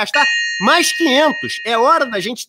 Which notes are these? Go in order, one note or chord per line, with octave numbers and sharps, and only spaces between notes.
A6 A#6 D#7 F7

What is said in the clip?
gastar mais 500. É hora da gente